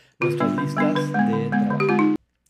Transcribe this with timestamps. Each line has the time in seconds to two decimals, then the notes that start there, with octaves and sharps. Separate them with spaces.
0.21 D3 F4
0.40 G3 B3 D4
0.58 D3
0.77 G3 B3 D4
0.96 D3 B4
1.14 G#3 B3
1.33 D3
1.52 G#3 B3
1.70 D3
1.80 G4
1.89 G#3 C4 F4
1.99 D#4